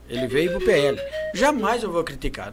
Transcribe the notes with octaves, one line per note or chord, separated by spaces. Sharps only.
E5
G4
C5
F#4
G#4
C#5
D#5
C5
A4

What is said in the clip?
Ele veio pro PL. Jamais eu vou criticar.